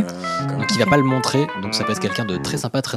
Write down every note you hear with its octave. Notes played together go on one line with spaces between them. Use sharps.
E5
C#3
C5
C6
A4
D#4
B4
A2
D5
F#3
C#5
C#2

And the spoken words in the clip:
ça. Euh. Donc il va pas le montrer, donc ça peut être quelqu'un de très sympa, très